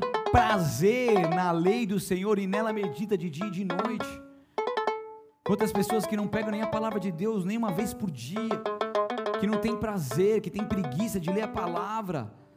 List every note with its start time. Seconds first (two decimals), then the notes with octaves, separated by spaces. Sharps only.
0.02 B4
0.14 A4
0.26 G#4
0.38 F#4
0.50 E4
1.08 G#4
1.16 F#4
1.24 E4
1.32 F#4
1.66 F#4
2.53 B4
2.69 A4
2.83 G#4
3.41 E4
3.70 C#4
3.79 A3
3.85 B3
4.00 C#4
4.58 A4
4.67 B4
4.77 A4
4.87 A4
5.46 B4
5.60 A4
5.75 G#4
5.90 F#4
6.03 E4
6.18 G#4
6.33 D4
6.42 E4
6.52 D4
6.63 E4
6.73 D4
6.91 C#4
7.68 C#4
7.78 B3
8.36 A3
8.51 A3
8.66 G#3
8.81 A3
8.95 G#3
9.10 B3
9.18 A3
9.26 G#3
9.34 A3
9.53 G#3
9.68 G#3
10.11 A3
10.59 B3
10.70 A3
10.84 B3
11.00 E4
11.28 D4
11.43 B3
11.57 A3
11.67 B3
11.76 G#3